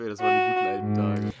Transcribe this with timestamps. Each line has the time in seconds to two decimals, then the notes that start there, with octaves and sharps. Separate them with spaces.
0.21 F#4
0.80 G#2